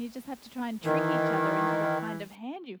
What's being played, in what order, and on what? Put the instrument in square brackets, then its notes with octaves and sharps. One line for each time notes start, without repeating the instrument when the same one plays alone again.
[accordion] D#3 [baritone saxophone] E3